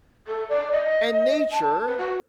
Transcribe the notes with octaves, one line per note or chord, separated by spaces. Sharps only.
A4
D5
D#5
A5
B4
F#4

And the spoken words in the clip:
and nature